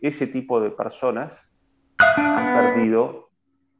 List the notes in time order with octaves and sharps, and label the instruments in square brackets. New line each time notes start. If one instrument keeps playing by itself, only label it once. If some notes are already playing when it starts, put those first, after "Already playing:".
[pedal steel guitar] E5 F5 D#6 F#6
D4
B3